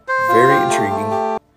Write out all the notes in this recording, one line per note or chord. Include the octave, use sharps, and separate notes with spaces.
C5
F4
G4
A3
A3
G4